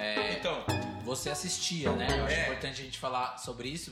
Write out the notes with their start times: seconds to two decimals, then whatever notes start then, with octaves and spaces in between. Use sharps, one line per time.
0.17 C4 G#4 A4
0.68 G2 B2 D#4 G#5 A6 D#7
1.27 F#4
1.85 F2 G3 A3 B3
2.08 C2 C#3 B5 G6